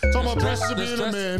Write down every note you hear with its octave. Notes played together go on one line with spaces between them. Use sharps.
C#2 C5 F#6 C#7
G2 A4 A5 G6
E5 F#5 D#6 F6 A#6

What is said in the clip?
talking about pressures of being a man.